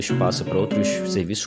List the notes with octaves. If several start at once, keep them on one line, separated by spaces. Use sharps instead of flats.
C3 A#3 C#4 E4 F#4
D3
D3 A#4 C#5
G#3 C4 G#4 D5
F#3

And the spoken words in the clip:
espaço para outros serviços